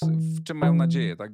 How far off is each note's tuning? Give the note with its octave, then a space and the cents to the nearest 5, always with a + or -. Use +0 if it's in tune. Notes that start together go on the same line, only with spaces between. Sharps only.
E3 -45
E3 +25